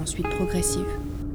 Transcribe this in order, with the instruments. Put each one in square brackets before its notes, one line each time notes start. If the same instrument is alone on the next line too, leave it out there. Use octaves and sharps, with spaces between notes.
[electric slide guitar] G#4